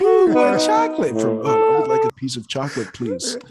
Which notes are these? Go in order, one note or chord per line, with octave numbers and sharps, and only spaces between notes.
F#4
B3
D#4
A2
A4
A4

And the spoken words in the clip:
Ooh, what chocolate from? Uh, I would like a piece of chocolate, please.